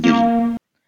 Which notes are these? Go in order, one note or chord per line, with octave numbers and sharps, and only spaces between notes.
A#3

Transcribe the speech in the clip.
des villes.